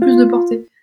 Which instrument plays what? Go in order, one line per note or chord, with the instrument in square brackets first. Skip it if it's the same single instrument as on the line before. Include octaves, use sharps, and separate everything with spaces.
[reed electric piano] F4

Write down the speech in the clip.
plus de portée.